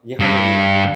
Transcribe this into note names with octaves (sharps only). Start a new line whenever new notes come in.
G2